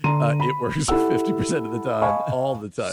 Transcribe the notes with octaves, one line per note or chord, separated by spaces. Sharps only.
D3 A#5 C6 D#7
B5
E4 G4 A4 F#5 E6
D#5 F5 G#5 A5 B5 C#6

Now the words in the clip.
Uh, it works fifty percent of the time, all the time.